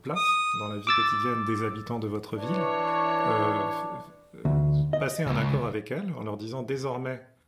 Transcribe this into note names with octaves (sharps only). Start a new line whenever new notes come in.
D#6
D6 E6 A6
E3 D4 C#5
D2
D#5
C#2